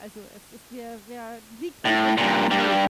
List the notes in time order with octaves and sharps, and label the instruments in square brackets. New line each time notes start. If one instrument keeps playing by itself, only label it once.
[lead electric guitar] A2
G2 A#2
G2 G3